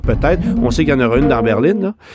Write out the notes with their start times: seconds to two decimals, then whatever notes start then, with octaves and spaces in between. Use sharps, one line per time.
0.04 C3
0.13 C#3
0.23 D#3
0.33 E3
0.43 A#3
0.56 A#3
0.69 B3
0.83 A#3
1.16 A3
1.22 A#3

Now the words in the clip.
Peut-être. On sait qu'il y en aura une dans Berlin, là,